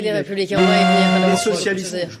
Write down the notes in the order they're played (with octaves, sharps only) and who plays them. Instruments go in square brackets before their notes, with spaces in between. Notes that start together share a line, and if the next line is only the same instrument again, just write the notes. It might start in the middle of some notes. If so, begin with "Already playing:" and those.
[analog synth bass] F#3 [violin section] F5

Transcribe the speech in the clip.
des républicains, on va y venir. les socialistes,